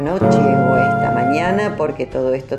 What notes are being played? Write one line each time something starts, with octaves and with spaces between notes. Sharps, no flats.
A2 C#3 F#3 F5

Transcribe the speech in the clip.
noche o esta mañana, porque todo esto